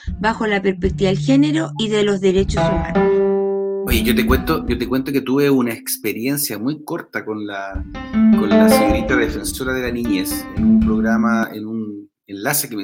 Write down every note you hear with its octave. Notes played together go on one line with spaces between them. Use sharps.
F3
D3
C3
D3
E3
F3
G3
A3
B3
C4
D4
C4
A3
G3
A3
C4
E4
D4
E4
D4
C4
E4
D4
C4
A3
A3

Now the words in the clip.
bajo la perspectiva del género y de los derechos humanos. Oye, yo te cuento, yo te cuento que tuve una experiencia muy corta con la, con la señorita defensora de la niñez en un programa, en un enlace que me